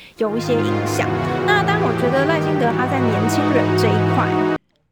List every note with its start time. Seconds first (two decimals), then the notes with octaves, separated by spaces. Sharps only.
0.15 G#2 D#3 F4
0.72 E2 C#3 E3 F#4
1.30 A2 E3 G4
1.57 G#4
1.86 G2 D#3 G4
2.43 G#2 E3 F#4
2.72 D#4